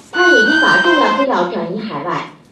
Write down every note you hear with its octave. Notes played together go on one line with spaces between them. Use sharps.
F#6
G6
C5